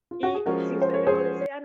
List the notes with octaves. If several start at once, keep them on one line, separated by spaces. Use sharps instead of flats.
F4
F#4
G#4
F3 G#3 C#4 F4 F#4 A#4
C5
C#5
G#4 C5